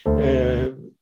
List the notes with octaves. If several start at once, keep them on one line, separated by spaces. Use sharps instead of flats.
D2 A4 C5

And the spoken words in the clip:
e,